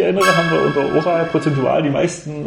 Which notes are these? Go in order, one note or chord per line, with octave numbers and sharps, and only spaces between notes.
C#6 E6 G6 G#6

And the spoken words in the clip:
erinnere, haben wir unter Oral prozentual die meisten